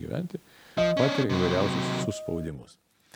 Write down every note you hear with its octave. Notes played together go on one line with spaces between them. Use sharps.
F3 D#5
C#4 D4
C3 F#3